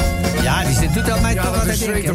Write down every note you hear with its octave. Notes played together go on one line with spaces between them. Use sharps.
C2 A#2 F3
C2 A#2 F3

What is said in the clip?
Ja, die zit- doet al mij Ja, toch dat wat denken.